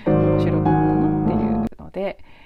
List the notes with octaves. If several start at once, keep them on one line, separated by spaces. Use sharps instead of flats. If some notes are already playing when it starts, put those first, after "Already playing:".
G#1 G#2 D#3 F#3 C5 D5
C5 D5
G#1 G#2 D#3 F#3 F#5 G#5
A#1 A2 F3